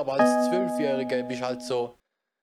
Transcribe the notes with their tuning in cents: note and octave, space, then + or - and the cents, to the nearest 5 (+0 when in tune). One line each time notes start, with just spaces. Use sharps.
B3 +0 D#5 +0 G#5 +0